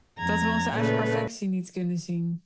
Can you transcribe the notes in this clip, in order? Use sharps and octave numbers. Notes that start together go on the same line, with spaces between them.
F2 A#5 G#6
A#2 C#3 A3 B4